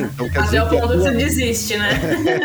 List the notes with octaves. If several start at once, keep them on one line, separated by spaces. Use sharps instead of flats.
C#3
E2
E2
E2 C#4
E2
E2
G#2
G#2
G#2
G#2 B3
G#2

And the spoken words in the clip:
Então, quer Até dizer o ponto que, tua... que você desiste, né?